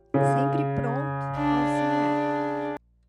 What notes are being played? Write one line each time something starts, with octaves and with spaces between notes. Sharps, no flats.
C#3
D4